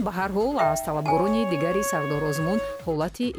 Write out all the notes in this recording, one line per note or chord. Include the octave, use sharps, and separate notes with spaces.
E5 G5
C#5 G#5 A5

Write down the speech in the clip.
ба ҳар ҳол аз талабгорони дигари сардорозмун ҳолати